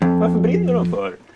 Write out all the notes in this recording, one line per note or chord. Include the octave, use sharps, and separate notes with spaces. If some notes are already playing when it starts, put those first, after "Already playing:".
F2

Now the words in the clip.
Varför brinner de för?